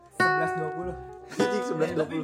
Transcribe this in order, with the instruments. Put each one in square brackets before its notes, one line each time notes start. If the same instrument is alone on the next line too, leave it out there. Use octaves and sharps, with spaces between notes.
[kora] F#4
B3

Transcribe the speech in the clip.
11-20 Anjing 11 Eh, tapi 20.